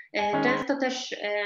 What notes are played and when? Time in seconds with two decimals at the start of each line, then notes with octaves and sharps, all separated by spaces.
0.19 G#5
0.33 D#3 G#3 C#4
0.47 C6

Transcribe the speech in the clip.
Często też